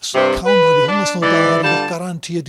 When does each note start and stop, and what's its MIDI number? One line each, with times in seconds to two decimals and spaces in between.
0.15 0.34 43
0.15 0.34 48
0.46 0.85 71
0.88 1.14 62
1.23 1.59 44
1.23 1.59 52
1.23 1.59 74
1.64 1.87 43
1.64 1.87 50
1.64 1.87 55
1.64 1.87 65
1.64 1.87 81